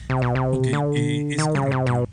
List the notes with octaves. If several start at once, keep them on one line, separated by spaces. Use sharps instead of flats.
C3
B2
C3
D3
D#3
C#3
C3
B2